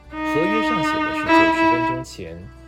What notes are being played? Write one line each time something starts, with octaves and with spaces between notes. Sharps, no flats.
D#4
E4
E4